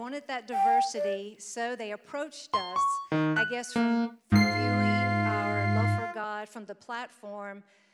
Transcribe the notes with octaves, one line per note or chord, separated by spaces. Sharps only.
G5
D5
C6
C#6
D#3
F#6
A#3
G#2 F4 C7